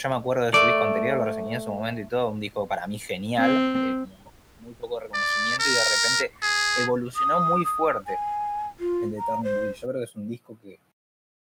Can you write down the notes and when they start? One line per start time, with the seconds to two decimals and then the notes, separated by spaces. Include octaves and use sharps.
0.54 A3 D5
3.38 C4
5.14 D5
5.59 A#4
6.42 G#4
7.16 D#6
7.65 D#6
8.06 G#5
8.80 F4
9.18 A#5
9.43 C5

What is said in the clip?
Yo me acuerdo de su disco anterior, lo reseñé en su momento y todo. Un disco para mí genial, eh, como muy poco reconocimiento y de repente evolucionó muy fuerte en The Turning Wheel. Yo creo que es un disco que,